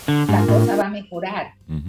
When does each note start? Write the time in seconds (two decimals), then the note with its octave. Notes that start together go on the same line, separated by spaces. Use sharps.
0.08 D3 D4
0.29 G#2
0.38 F4 A#4
0.48 A2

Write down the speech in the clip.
la cosa va a mejorar.